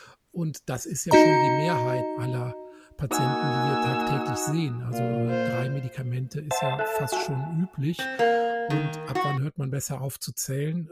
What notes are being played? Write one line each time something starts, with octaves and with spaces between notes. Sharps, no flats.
D#4 F#4 D#5 A#5
A#3 D#4 F#4 G#5 E6
A#2 F4
F4 C5
C5 E5 F#5 A5
A4 E5 A5 F#6
F#4 E5 G#5 A5
C4
A#3
D#3
F#4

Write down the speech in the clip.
Und das ist ja schon die Mehrheit aller Patienten, die wir tagtäglich sehen. Also äh, drei Medikamente ist ja fast schon üblich. Und ab wann hört man besser auf zu zählen?